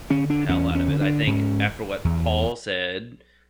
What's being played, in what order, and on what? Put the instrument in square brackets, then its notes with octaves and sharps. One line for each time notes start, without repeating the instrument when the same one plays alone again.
[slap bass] D3 C#4
D4
E2 C#4
C#4
D3
D4
G#2 C#4
E2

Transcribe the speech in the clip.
hell out of it. I think after what Paul said